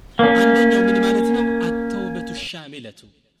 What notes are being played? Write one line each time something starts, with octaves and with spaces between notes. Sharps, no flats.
A#3 C#4